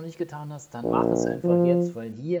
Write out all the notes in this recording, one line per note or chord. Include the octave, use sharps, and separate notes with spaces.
A#1
F3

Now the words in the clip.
nicht getan hast, dann mach es einfach jetzt, weil hier